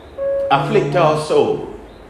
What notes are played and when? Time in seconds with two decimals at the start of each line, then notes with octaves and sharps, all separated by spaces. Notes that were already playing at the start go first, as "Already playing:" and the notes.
0.18 C#5
0.55 D3 E3
0.90 A#3